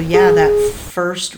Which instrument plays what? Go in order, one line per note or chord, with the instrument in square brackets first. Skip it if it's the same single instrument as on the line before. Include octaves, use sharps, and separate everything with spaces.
[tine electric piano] G#4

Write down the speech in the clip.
yeah, that first